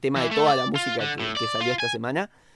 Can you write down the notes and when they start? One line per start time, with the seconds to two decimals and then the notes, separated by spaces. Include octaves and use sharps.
0.16 E3
0.31 A3
0.47 D5
0.75 F4
1.01 D3
1.20 A2
1.37 D5
1.61 F4
1.80 G#5